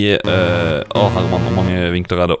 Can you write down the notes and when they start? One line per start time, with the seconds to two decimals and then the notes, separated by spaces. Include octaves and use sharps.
0.24 G#2
0.95 A#2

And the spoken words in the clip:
uh, Å, Herman, hvor mange vinkler er det?